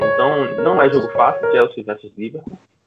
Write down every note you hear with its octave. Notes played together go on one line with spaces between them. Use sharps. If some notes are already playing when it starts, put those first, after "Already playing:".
C#5
A#4
C#5
A#4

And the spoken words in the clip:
Então não é jogo fácil, Chelsea versus Liverpool.